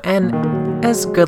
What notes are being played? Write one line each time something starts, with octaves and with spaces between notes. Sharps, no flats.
A#2
D#3
D#3
F#3
F#3
G#3
F#3
G#3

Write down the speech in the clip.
and as good